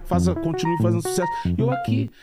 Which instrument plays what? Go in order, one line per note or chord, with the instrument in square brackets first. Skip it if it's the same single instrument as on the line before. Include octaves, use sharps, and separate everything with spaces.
[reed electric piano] F2
E4
F#4
A#5
A2
F#4
A#5
F2
C3
F5
A2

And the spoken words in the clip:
que faça, continue fazendo sucesso. E eu aqui.